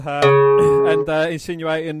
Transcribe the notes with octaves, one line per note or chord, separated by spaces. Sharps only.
C#3